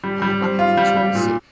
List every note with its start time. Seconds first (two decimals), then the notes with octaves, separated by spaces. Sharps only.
0.04 G3
0.22 G3
0.41 C4
0.59 F4
0.77 G3
0.97 G3
1.15 A#2